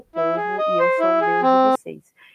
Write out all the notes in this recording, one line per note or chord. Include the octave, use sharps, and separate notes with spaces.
E4
G#4
D#5
C5
E4
G#4
C4